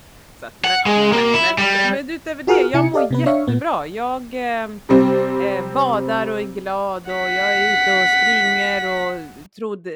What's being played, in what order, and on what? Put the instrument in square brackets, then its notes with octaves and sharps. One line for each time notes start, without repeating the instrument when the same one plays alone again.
[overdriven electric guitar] F#5
G#3
A#3
E4
G3
[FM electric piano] F4 F#4 G#4 A#4 F#5 F6
C3 E4 G#5 C#7
G4 A4 D5 D#5 F5
C3 B3 B4
D4 C#5 E5 F5 C#6
A#2 B3
[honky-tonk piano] C3 G3 C4
[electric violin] F#5 B6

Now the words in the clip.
Så att, men, ja, nej, Eh. men, men utöver det, jag mår jättebra. Jag eh, eh, badar och är glad och jag är ute och springer och trodde,